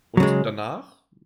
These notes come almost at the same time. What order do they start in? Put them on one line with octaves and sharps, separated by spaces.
F#3 C#3 G#3